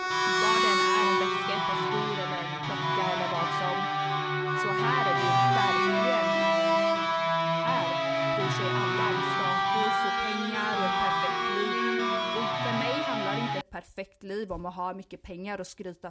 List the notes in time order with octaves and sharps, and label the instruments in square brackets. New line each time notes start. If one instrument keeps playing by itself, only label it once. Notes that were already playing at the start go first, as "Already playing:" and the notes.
Already playing: [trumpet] F#4
[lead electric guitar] E3
E3
G3
G3
[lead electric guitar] F#3 [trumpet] G4
[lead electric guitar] F#3
[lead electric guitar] E3 [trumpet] F#4
[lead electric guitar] D3
D3
[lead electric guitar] C#3 [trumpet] F#4
[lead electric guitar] E3
[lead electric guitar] F#3 [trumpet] E4
[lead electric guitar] D3
[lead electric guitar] D3 [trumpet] G4
[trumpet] G4
F#4
F#4
[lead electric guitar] C#3 [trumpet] G4
[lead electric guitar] B2 [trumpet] G4
[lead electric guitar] G3 [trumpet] F#4
[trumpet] E4
[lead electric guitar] G3
[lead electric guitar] E3 [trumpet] E4
[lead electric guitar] C#3
[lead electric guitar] B2 [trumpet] F#4
[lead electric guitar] G3
F#3
E3
D3
[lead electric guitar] C#3 [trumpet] G4
[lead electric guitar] F#3
F#3
G3
A#3
[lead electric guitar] A#3 [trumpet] G4
[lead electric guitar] F#3
E3
E3
[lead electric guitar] A#3 [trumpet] F#4
[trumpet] F#4
[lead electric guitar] G3 [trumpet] E4
[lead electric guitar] F#3
D3
B2
C#3